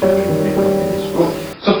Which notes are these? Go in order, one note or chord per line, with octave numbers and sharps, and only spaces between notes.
G3 C#5
D#3
G3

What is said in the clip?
is very frequent in this group. So